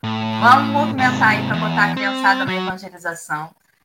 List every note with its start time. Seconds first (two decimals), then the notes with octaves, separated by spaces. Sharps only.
0.04 A2
0.98 G#2 C3
1.54 E2
1.97 C4
2.48 F#3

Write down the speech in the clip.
Vamos movimentar aí para botar a criançada na evangelização.